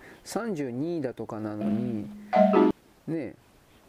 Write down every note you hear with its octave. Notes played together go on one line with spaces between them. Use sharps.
G#3
G3 A3 D#5 E5 F#5
A3 C4 D#4 F4 F#4 G#4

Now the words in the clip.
32だとかなのに、ね